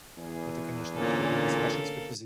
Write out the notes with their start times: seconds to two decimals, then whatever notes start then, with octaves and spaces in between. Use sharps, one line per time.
0.17 E2 G#4
0.94 A#2 D3 A#3 C#4 A4